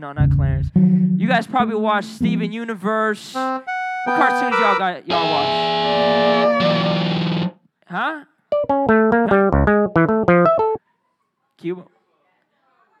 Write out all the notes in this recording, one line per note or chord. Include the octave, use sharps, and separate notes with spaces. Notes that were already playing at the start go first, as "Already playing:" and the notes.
D1 G#1 E2 C#3
D#3 F3 F#3
A3
F3 G#3 A#3 B3
C4
F#5
B3 G5
A#4 B4 B5 D6 E6
G#4 E5
A#3 D5
E3 F#3
D5
C#4
A3
A#3
G3
C#2
G#3
E3
A3
F3
E5
A4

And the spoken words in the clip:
No, not Clarence. You guys probably watched Steven Universe. What cartoons y'all got y'all watch? Huh? Huh? Cuba.